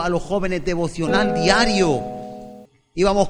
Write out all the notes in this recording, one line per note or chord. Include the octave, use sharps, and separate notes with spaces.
G#3 B3